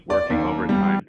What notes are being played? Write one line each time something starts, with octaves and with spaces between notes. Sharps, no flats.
D5
D#2
G3